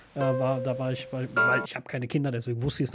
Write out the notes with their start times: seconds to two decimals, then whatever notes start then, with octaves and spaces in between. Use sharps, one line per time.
0.21 C5
1.36 G3 A3 F6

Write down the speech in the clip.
Äh, war, da war ich, weil, weil ich habe keine Kinder, deswegen wusste ich es